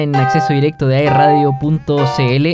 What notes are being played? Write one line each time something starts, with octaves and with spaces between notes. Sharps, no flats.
G4 C5 D#5 G5
G4 A#4 D#5
F4 A#4 D5 F#5